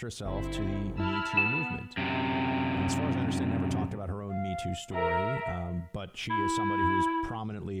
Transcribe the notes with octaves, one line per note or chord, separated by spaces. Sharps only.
G1 C4 E4
E4 A5 B5 E6 F6
B3 E7
F#2 C3
F5
A#4 E5
E4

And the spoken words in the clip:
herself to the Me Too movement. As far as I understand, never talked about her own Me Too story, um, but she is somebody who is prominently